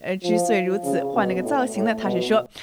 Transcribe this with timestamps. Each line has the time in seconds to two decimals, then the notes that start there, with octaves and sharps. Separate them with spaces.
0.23 F3
0.84 C#3
1.14 B2
1.43 A2
1.73 A2
2.04 B2